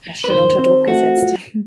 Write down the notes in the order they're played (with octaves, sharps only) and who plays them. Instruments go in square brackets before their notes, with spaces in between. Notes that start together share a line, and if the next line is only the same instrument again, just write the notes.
[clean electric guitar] B4
[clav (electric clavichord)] D#3 [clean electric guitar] C5
[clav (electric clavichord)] C4
[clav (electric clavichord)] A3 [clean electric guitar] F#4
[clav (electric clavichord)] F4